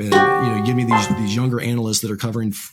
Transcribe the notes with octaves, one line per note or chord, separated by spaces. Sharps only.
F#4 G4
A5 C6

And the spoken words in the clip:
And you know, give me these these younger analysts that are covering